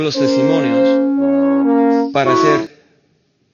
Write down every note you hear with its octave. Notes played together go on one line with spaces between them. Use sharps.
A#3 C#4 C5
E2 C#5
A#3
F2 A2 E4 F#4